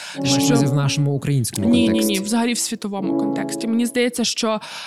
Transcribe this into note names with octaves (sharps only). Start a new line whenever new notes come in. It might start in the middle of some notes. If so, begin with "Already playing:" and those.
D3 F#3 C#4
G2 F#3 C#4 E4
C#3 E3 A3 C#4 E4